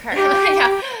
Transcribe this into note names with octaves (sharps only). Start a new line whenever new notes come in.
G4